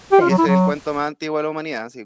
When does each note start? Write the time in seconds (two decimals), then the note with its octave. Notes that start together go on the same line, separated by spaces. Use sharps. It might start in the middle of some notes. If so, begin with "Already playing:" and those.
0.12 G4
0.21 F4
0.30 F#3
0.38 E4
0.47 F#3